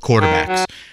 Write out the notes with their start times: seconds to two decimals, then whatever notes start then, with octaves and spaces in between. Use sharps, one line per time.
0.21 D#3
0.48 F#3